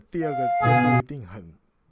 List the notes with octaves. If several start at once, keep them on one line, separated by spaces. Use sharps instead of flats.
F5
B2 G#4